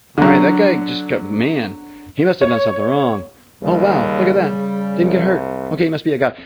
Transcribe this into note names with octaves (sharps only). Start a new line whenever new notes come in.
D3 F#3
C#5
D#2 C#3 G3
C2